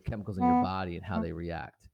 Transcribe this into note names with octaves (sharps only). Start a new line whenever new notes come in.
B3
A3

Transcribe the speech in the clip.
chemicals in your body and how they react